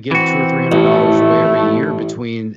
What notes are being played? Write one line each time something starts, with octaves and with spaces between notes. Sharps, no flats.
E3 C4 F#4
A1 F2 A3 E4